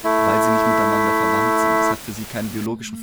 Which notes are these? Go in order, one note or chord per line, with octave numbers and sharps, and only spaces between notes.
A3 E4